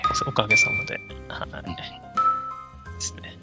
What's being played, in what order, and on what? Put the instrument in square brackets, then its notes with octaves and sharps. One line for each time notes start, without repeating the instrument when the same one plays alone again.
[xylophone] D#6
D7
E6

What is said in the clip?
おかげさまで。はい。ですね。